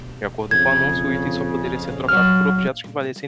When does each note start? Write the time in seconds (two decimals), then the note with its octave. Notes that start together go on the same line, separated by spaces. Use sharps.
0.51 F2 C#3 G#6
2.09 F#3 F6